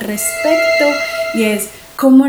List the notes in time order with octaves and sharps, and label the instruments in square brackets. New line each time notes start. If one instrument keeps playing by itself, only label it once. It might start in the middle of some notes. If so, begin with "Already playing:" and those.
[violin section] E5 F6 C7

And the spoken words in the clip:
respecto y es cómo